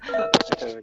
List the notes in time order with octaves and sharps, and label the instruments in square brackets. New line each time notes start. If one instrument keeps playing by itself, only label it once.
[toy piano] B4
E5
A#4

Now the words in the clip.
betul.